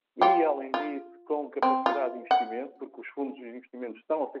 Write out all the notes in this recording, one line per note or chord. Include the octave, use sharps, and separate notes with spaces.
F4 G4
F4
C4
F4
F#5